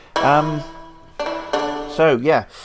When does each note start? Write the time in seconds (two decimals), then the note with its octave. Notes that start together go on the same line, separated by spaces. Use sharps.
0.16 E3 E4
1.19 D4
1.26 E3 E4
1.53 D3 D4